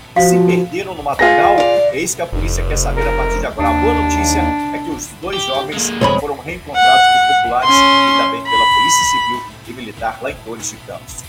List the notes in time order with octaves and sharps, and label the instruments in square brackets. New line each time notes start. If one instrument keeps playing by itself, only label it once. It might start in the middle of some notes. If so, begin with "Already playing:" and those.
[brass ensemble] F3 [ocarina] F#4 [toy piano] F5
[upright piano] F4 G#4 A#6
[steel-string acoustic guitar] D5 F5
[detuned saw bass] F1
[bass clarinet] A#4
[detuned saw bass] D#2 [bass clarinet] D4
[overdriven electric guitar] G4
G#3 A#3
[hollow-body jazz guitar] B1 F2 B5 [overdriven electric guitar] G#3 G#4
[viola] F#5
C#4 C6
B5